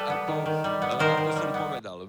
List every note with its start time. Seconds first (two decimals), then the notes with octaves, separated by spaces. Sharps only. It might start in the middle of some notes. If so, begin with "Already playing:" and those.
Already playing: G3 A4 B4
0.10 B3
0.28 D#3
0.46 D#3
0.64 G3
0.82 B3
0.99 D#3 A#4 C5
1.17 D#3
1.36 G3
1.54 B3